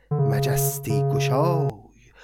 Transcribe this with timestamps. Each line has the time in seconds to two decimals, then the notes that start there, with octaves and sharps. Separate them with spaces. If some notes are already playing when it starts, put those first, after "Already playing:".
0.11 D3
0.19 C#3
0.90 C#3